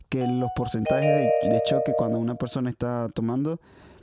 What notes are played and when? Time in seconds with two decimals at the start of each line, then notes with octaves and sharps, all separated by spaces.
0.21 F#5
0.85 A#4 D#5 G5
1.02 A#4 D5 D#5 F5